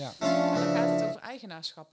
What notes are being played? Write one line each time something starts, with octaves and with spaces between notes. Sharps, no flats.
F3 A3 C#4 D4 F4
C#3 E3 E5